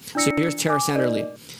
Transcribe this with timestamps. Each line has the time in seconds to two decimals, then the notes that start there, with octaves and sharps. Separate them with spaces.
0.15 D4 E4 D5 E6 A#6 C#7
0.68 G#5 D6
0.95 D#4 A#4 D5 D#5